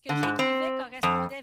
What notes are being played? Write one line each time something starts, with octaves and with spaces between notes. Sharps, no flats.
D3
G#2
C4
F2